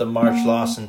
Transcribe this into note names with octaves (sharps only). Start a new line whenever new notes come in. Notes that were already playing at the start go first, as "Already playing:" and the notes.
A#3 F#5